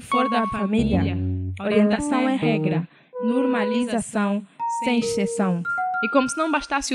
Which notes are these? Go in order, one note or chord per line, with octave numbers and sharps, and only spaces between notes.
C#6
C#2
F#2
G#3
D4
D#3
B4
A#5
A#4
F6
F#5
F6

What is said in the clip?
for da família, orientação é regra, normalização sem exceção. E como se não bastasse